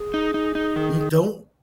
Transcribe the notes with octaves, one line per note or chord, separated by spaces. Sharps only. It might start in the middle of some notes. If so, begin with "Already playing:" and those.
Already playing: G#4
D#4
D#4
D#4
D#3